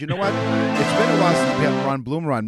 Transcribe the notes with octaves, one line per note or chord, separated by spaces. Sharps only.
A2 E3 A3 C4
E3 B3 D4 C5 E5
C3 G3 C4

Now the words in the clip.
You know what? it's been a while since we had Ron Bloomer on.